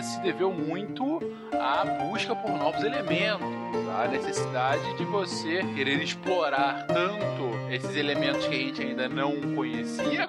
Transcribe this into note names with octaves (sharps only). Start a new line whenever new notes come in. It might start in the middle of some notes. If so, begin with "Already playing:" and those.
Already playing: A#2 F5
A3
D3
D3
A3
D4 F5
D#5
D3 F5
G5
G3
D3 F5
D#5
D3 F5
D5
F3 D#5
D5
A#2 A#4
A#2 A4
G3 G4
A4
G4
C3 A4
C3 C5
A#4
F3
A2
A2
F3
D4 C5
D3 F5
F3 D#5
C3 D5
C3
G3
D#3 D#5
D5
C5
D#3 D5
A#3
D#3
D#3
A#3
C5
D3 D5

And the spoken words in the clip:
se deveu muito à busca por novos elementos, à necessidade de você querer explorar tanto esses elementos que a gente ainda não conhecia,